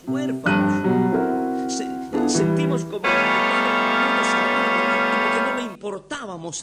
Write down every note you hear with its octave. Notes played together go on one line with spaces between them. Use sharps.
C3
F1 G2 G3 F#6 D#7
B2 F#3 G3
C4 E4 F#4 A#4
B3 D4 E4 F4 G#4 A4
E3 G3
G3 A3 B3 C#4 D#4 F4